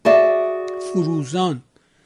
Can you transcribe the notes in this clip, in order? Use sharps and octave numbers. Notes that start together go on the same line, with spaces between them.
F#4 G#4 D5 E5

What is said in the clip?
فروزان